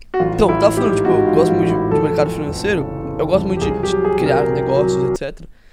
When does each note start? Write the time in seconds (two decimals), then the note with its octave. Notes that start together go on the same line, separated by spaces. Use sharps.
0.14 F#4
0.20 A1 F4
0.49 A1 E4
0.77 G#2 G4
1.05 G#2 F#4
1.27 F4
1.33 A1
1.48 F4
1.62 A1
1.70 E4
1.91 F2 A4
2.20 E3
2.48 F1
2.76 C#3
3.05 C#3
3.33 F2
3.57 G4
3.62 C2 G#4
3.83 G4
3.91 F#3
4.05 G#4
4.19 C3
4.26 A#4
4.48 C3
4.76 F#3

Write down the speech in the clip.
Então, eu tava falando, tipo, eu gosto muito de, de mercado financeiro. Eu gosto muito de, de criar negócios, etc.